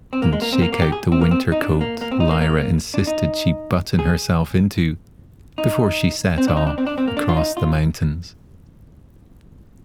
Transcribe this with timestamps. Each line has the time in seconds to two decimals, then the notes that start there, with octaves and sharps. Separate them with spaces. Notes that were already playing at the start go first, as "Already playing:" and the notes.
0.13 C4
0.22 A#3
0.33 G#3
0.42 A#3
0.53 C4
0.62 A#3
0.73 A#3
0.82 G4
0.92 G#4
1.12 C4
1.21 A#3
1.31 C4
1.52 D#4
1.62 D4
1.81 A#3
2.01 A#3
2.11 C4
2.20 D#4
2.31 A#3
2.41 A#3
2.94 D4
3.07 D#4
3.99 G#4
5.58 D#4
6.38 C4
6.48 D4
6.57 D#4
6.67 D4
6.78 C4
6.87 D4
6.98 C4
7.08 A#3
7.17 D4
7.29 F4
7.37 D#4
7.57 F4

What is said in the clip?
and shake out the winter coat Lyra insisted she button herself into before she set off across the mountains.